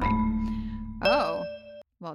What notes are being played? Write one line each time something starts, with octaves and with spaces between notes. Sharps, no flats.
D1 G#2 A3 B5
D5